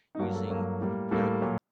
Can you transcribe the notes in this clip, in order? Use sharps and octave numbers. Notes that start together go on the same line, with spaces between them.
D#4
G2 F#3 A#3 F#4
A4
G2 F#3 A#3
A2 G3 A#3
A2 G3 A#3 A4
A#2 F#3